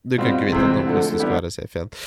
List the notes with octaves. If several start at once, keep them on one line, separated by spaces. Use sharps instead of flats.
B2 G3 C4 F4
C3 E3 G#3 C4
D3 F3 A3
D3 G3 B3 E4 G4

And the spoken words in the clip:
Du kunne ikke vite at han plutselig skulle være safe igjen.